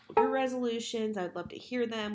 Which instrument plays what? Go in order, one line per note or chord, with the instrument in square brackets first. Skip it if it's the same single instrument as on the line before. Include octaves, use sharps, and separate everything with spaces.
[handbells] A4 G#5 A#5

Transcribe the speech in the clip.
your resolutions. I'd love to hear them.